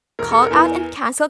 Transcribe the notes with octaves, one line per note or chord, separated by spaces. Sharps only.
E1 A#4
A4
A#4
E2 E3